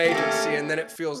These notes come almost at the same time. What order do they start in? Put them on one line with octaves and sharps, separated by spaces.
A#3 G4 A3 C4 C#4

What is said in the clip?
agency and then it feels